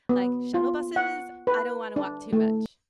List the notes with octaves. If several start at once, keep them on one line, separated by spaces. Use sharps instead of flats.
B3
F4
F#5
B4
D4
A3